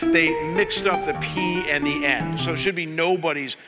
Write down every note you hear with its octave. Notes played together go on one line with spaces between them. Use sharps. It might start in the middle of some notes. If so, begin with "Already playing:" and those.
E4
A#4
A4
G3
G5
D#2
D#4
F#4
D4
E3
C3